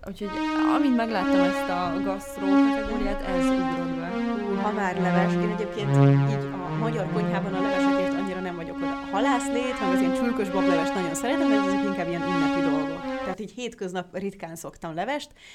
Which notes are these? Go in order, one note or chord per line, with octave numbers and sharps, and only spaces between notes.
D#4
C#4
C#4
C4
A#3
G3
F3
C#3
D#3
F3
C#4
C#4
C#4
C4
C#4
C#4
C#4
C4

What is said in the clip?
Úgyhogy amint megláttam ezt a gasztró kategóriát, uh-huh. ez ugrott be. Hú, ha már leves. Én egyébként így a magyar konyhában a levesekért annyira nem vagyok oda. A halászlét, meg az ilyen csülkös bablevest nagyon szeretem, de ezek inkább ilyen ünnepi dolgok. Tehát így hétköznap ritkán szoktam levest,